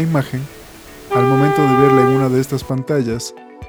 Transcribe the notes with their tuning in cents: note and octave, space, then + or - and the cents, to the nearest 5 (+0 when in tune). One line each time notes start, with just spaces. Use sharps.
G4 +25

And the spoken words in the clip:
imagen, al momento de verla en una de estas pantallas,